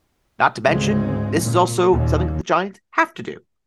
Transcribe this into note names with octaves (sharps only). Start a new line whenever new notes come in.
D2 G#2 C#3 G#3 C4
A#2
D#2 A#2 C#3